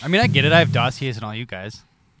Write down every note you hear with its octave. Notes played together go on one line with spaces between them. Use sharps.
A2 D3 F3 G3